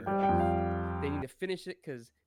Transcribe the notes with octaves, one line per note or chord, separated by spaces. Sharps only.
G3 G5
G5
F2
F5